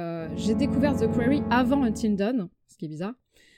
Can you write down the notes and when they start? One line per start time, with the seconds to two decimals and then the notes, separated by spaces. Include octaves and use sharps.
0.20 G1 D#2 F3 A3 A#3 C#4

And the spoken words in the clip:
j'ai découvert The Query avant Until Dawn, ce qui est bizarre,